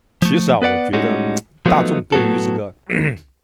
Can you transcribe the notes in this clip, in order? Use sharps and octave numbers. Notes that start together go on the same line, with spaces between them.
F3 A3
B3 B4 D5 F#5
A2 G3 G#3 C#4 D#4 F#4
F3 F#3 A3 B3 D#4
A2 F#3 B3 F#4 A4